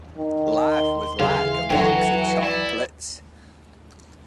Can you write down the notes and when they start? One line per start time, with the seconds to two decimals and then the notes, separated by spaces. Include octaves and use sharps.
0.17 D#3
0.71 C6
1.20 C#3 E3 F5
1.70 D3 F#3 C4 F#5
2.44 E4 D5